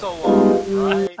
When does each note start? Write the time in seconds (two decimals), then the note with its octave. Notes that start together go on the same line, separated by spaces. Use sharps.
0.25 G3 G#3 B3 D#4 F4
0.66 G3